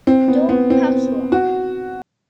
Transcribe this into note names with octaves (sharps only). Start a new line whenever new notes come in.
C4
B3
B3
C4
F#4